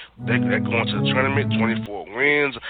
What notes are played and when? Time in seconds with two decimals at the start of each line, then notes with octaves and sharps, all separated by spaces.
0.20 G#2 B2 B3
0.93 C#3 C#4
1.31 A2 A3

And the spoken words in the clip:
they, they're going to the tournament, 24 wins.